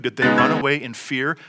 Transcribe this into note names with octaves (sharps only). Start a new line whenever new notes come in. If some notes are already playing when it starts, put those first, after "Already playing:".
C#3 G#3 B3 D#4 F#6 A6
E6 G#6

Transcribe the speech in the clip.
Did they run away in fear?